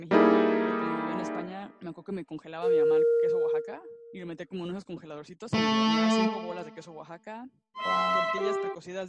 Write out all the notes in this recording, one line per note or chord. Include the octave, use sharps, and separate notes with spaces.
G3 A#3 D#4 E4 G#4 A4
A#4
A3
E5 C6
G4